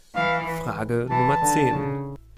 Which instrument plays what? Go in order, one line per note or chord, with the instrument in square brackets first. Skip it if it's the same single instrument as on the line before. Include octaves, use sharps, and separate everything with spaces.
[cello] E3 [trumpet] F5
[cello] E3 [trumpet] A5
[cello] D3
C#3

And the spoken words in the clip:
Frage Nummer 10.